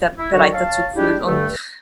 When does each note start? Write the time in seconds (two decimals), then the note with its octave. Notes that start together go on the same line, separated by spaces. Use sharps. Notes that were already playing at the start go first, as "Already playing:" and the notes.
0.18 E4
0.32 D3 D#3 F#3 F#4
0.54 C#5 F5 A5
0.96 G3 G#3 D4 E4 G4
1.26 G2 D3 A3